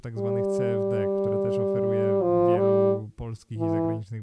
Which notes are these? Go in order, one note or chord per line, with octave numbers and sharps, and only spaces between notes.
G3
F3
G3
E3